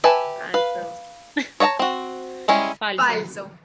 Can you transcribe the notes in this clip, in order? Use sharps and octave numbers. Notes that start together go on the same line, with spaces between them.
G4 B4 E5 G#5 A5
B4 F5
C#5 D#5 F#5 A5 A#5
C4 F#4
G3 G#3 C#4 E4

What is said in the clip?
Falso. Falso.